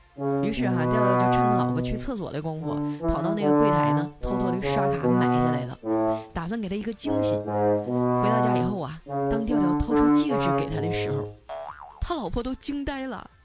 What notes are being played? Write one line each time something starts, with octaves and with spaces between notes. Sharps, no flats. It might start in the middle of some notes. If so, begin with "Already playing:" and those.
C#3
B2
D3
E3
D3
B2
C#3
B2
A2
G#2
G#2
B2
C#3
D3
D3
C#3
G#2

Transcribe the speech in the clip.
于是哈，调调就趁他老婆去厕所的功夫，跑到那个柜台呢，偷偷的刷卡买下来了，打算给他一个惊喜。回到家以后啊，当调调掏出戒指给他的时候，他老婆都惊呆了，